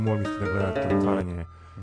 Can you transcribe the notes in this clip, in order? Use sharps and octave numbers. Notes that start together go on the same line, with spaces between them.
C#5
D#4
A#4
A3
C#3
G2
B3